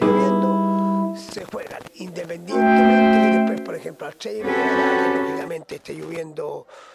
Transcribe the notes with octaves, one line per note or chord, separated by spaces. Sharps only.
G3 D#4 E4 G#4 B4
A3 C#4 F#4 C5 E5 G5
C4 C#4 F#4 G4 A4 B4